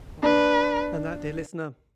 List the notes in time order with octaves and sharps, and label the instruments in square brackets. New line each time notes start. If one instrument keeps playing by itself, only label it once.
[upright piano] D4 [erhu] B4